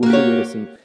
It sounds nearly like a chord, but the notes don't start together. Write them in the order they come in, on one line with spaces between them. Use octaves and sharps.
A#3 F#4 G4 C#5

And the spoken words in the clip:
gostei dele, assim.